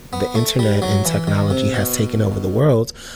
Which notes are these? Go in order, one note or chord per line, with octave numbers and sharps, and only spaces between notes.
B3
A3
G3
F#3
E3
D#3
C3
B2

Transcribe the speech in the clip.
the internet and technology has taken over the world,